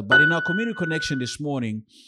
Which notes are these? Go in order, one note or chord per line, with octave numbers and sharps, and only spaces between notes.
F#6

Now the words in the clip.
But in our community connection this morning,